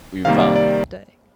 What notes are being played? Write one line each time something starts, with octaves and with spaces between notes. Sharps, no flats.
C3 D#3 G3 A#3 F5
D5
D5